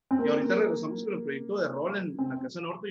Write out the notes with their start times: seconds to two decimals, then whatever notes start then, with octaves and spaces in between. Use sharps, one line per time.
0.11 C4
0.19 A#3
0.44 A#3
2.19 C4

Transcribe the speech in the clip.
Y ahorita regresamos con el proyecto de rol en, en la Casa Norte.